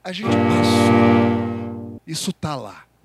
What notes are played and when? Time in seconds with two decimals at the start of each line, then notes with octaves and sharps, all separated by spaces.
0.23 G2 A#2